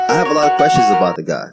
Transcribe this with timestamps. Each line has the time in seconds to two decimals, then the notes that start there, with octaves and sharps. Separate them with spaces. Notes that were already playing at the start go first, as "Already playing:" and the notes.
Already playing: F#4 E5
0.09 A#4
0.25 C#5
0.42 F#4
0.59 F#4 F#5
0.75 C#5
0.93 A#4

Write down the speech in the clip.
I have a lot of questions about the guy.